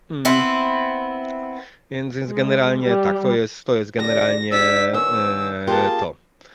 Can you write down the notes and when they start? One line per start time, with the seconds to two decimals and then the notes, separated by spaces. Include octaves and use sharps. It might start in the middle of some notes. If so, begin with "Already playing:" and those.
0.25 B3 C4 E4
2.26 G#3
2.81 G3
4.00 D3 D5 A#6
4.52 D4 E6 B6
4.94 D#3 B3 C#4 E6
5.67 A#3 F4 G4 G#4 A5